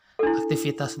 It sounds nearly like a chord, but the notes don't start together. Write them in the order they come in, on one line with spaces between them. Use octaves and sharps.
A4 D4 E4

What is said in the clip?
aktivitas